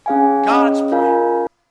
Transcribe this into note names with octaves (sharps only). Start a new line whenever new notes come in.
C#4 G#4 F5 G#5
C#4 G#4 D#5
F4 A#4 F5 G#5